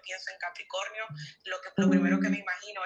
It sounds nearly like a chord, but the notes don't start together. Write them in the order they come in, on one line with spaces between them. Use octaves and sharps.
G3 F#3 C#4